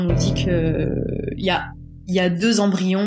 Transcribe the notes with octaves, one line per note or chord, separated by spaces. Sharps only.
E1 C3